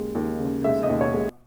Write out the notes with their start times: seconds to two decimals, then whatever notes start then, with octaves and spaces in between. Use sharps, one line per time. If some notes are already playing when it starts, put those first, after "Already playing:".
Already playing: D#2 C#3 G#3
0.15 D#2
0.39 C#3
0.64 G#3 E5
0.83 D#5
0.89 D#2
1.01 C#5
1.14 G#3